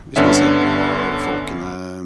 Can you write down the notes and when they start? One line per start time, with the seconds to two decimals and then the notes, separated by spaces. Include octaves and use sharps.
0.16 G2 D3 B3 C#4 E5